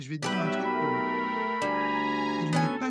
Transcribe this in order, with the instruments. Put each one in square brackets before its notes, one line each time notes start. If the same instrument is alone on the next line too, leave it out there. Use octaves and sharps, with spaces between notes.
[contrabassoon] B1 [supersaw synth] F#3 G3 E5 [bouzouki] G4 G#4 B4
[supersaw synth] A3 A#4 [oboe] B5
[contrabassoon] D2 [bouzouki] G3 [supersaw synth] G#5 A#5
[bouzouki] B3 C#4 G#5 [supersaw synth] A4